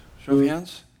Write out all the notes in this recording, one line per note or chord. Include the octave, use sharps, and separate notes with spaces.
C#3